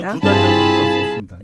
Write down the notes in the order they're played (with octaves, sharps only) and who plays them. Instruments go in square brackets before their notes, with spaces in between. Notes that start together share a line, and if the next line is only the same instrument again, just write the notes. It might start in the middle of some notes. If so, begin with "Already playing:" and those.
[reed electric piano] G2 [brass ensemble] C4 E4 F4 [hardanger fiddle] G#4 [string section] A5 B5